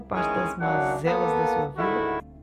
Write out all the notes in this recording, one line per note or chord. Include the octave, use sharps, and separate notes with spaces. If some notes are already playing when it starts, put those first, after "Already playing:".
D#3 E3 G#3 C#4 G#4
F#2 D#3 F#3 A#3 D4 F#5
A#3 B3 A4
G#2 D3 D#3 A3 E4 F#4